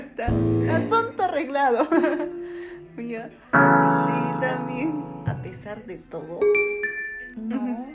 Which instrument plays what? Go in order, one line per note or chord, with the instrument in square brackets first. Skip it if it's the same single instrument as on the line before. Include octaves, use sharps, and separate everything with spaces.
[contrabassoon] E2 [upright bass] A2
[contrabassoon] A#1
[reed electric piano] F4
[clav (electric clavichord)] C#3 E3 F#3 A3 B3 C#4
[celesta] G#4
D7
A6